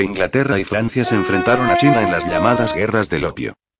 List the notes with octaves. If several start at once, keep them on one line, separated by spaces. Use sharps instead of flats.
F#4
F4
D#4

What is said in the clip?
Inglaterra y Francia se enfrentaron a China en las llamadas guerras del opio.